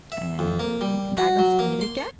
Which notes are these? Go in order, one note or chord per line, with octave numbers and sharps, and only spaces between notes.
E5
F2
A#3
G3
F#4
F#3
A#3
C6